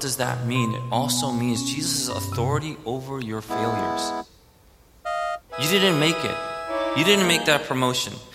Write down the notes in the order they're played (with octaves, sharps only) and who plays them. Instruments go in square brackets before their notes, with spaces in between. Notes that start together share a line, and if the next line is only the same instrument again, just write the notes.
[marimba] B2
C6
B3
G#5
C#4
G2
C3
[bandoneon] G#3 B3 E4
[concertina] D#5 F5
[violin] B4 D#6 [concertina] E5 G#5
[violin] D#4 [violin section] E4 C#5 D6
[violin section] A#3 G#4 G6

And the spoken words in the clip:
does that mean? It also means Jesus authority over your failures. You didn't make it. You didn't make that promotion.